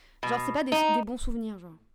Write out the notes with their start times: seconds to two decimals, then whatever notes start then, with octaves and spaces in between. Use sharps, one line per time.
0.23 B2
0.72 D#4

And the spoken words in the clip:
genre, c'est pas des, bons souvenirs, genre.